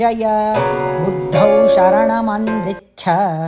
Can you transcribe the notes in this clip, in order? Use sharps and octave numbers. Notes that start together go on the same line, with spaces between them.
C#3 F#3 A#3 B3
C#4 F4 C#5 D5
F3